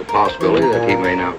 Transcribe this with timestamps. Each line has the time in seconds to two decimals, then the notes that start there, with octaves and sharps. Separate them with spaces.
0.09 A#4
0.25 C5
0.41 E3 C#5
0.62 A#5
0.72 A#2 G#5
0.89 A#4
1.04 A#4